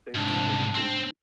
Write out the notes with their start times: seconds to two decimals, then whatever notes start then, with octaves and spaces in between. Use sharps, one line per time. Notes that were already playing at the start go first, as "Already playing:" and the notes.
0.15 C2 G#2 D4
0.75 C4